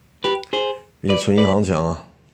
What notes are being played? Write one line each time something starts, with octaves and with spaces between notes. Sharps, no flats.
G4 B4
G#4 C5
B4 D5
B4 D5